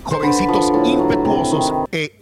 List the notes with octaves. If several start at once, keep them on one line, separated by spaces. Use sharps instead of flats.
C5
D3 B4
F3
A2
F#3
C3
D#3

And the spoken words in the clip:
jovencitos impetuosos e